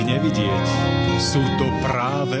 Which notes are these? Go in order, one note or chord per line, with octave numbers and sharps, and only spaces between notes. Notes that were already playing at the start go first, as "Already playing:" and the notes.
Already playing: D#2 D#3 G3 C5 D#5 F5
C6
C6
D#2 A#5
G5
F2
G5
G3
A#5
D#3 A#5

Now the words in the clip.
ich nevidieť, sú to práve